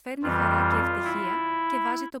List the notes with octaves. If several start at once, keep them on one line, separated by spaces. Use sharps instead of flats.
F2 E3 G3 F4
E4